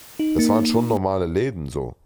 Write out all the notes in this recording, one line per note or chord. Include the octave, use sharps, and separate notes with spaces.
D#4
A#3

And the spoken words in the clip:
das waren schon normale Läden so.